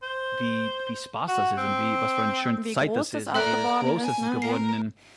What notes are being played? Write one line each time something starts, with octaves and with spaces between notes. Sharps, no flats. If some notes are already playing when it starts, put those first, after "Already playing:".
C5
F#4
C4
A4 A#4 D5 E5 F#6
G#5
A#4 C7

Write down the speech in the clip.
wie wie Spaß das ist und wie was für eine schöne Wie Zeit das ist und wie das groß ist, das ist ne? geworden. Und,